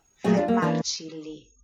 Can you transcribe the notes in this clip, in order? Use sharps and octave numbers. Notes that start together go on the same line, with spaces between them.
A#2 F#3 A3 G#4
D4 F4
A#3
E3 A#3 C#4 D4